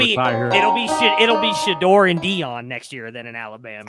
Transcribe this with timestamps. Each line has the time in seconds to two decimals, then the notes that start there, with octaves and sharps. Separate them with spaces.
0.25 C4 C#5
0.51 C#4 F#4 G5 A#5 B5
0.88 D#4 G4
1.30 D#4 D5
1.62 E3
2.17 E4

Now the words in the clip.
to be- retire. it'll be. It'll be Shedeur and Deion next year than in Alabama.